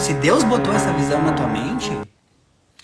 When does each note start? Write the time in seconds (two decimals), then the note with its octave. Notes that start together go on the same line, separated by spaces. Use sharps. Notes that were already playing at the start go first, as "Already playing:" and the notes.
Already playing: C#2 C#3
0.40 C#2 C#3
0.55 C#3
0.64 C3
0.74 C#2 C#3
1.14 D3
1.25 D#2 D#3
1.82 G#3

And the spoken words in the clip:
se Deus botou essa visão na tua mente,